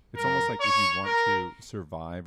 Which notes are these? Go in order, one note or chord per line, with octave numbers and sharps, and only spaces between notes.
A#4
C#5
A#4